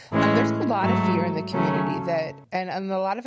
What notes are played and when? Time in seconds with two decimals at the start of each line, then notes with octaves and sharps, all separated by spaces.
0.12 A2 E3 G#3 C#4
0.82 G#2 F#3 A3
1.52 C#3 F#3 A3 C#4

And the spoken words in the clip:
Um, there's a lot of fear in the community that, and, and a lot of